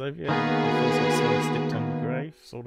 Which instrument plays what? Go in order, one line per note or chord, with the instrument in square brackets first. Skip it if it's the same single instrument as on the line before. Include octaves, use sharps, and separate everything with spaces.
[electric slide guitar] D#3 A#3 B3 [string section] F#4 G#4 B4